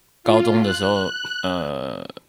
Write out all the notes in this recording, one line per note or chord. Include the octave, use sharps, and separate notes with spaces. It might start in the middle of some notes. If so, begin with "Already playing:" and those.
F4
F#6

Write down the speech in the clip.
高中的时候，呃，